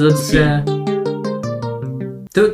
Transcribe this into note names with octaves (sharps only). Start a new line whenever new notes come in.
D3 C5
G#3
D3
D3 G4
G#3 G4
D3 A#4
G#3 C5
A#2 D5
A#2 A#4
C3
G3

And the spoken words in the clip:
outros Sim. pra... Tu,